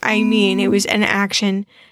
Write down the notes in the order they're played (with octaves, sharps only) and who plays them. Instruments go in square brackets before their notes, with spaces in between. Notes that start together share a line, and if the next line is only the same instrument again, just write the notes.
[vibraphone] B3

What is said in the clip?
I mean, it was an action,